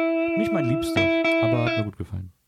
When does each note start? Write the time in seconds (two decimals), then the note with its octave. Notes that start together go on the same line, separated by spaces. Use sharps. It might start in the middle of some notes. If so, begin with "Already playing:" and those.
Already playing: E4
0.97 E4
1.24 E4
1.53 D#4
1.67 E4